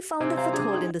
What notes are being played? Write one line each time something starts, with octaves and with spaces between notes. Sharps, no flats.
C3 C4 G#5
C5 F5 A#5
D4 G#4
D#4 G5